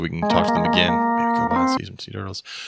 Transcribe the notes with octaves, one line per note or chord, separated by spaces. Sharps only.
G#3
A#3
G#3
A#3
G#3
A#3
G#3
A#3
A#3
C4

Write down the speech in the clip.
we can talk to them again. Maybe go by and see some sea turtles.